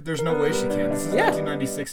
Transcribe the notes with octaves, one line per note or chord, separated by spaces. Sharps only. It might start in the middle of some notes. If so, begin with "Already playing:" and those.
A#4
B3 B4
G3
D3 D5
D4
B3 D#5
G3